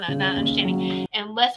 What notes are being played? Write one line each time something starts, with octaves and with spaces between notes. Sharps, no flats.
C#3
D#2
F#3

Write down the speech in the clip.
no, not understanding, unless